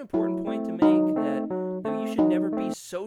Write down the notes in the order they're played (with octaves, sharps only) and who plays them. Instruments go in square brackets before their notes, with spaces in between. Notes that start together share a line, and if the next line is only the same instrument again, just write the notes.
[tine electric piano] F#3 [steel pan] E4
[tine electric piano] A3 C4
[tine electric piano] F#3 [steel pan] D#4
[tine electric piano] A3 C4
F#3
A3 C4
[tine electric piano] F#3 [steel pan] D#4
[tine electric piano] A3 C4